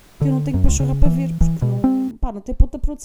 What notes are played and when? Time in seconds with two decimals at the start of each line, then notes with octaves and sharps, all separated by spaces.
0.21 D3
0.54 F#2
0.68 C#2
0.80 C#3
1.05 E3
1.41 E3
1.62 B2
1.84 C4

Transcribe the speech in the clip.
que eu não tenho pachorra para ver, porque não, pá, não tem ponta para onde